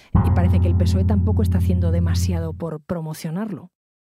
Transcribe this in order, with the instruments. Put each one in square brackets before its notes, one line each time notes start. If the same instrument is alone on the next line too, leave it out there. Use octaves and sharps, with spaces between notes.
[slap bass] F2 G#2 B2 G#3